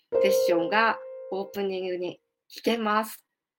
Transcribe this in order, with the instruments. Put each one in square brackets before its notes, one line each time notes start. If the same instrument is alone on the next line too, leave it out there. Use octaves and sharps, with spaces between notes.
[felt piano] A#4 C5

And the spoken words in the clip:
セッションがオープニングに聞けます。